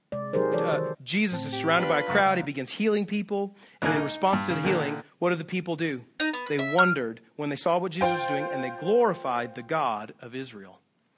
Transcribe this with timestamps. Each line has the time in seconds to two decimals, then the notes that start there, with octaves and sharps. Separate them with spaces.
0.12 C3 G#3 D5
0.33 F#3 D#4 G4 G#4 A#4 C5
0.52 E3 F#3 A4 C#5 D5
0.73 D#3 C5
1.32 A2 C4 A5
1.53 G4
1.79 B3 D4 F4 B4
2.08 F#2 C#3 A3 F5 F#5 A#5
2.25 C#2
3.82 A#1 C#3 A#3 G#5 F#6
3.97 D#4
4.33 G2
4.50 C#3
4.63 A#2 D3 D#3 A#3
6.20 D#4
6.33 B3
6.46 B4
6.59 E5
6.78 F6
8.01 F4 C5 G5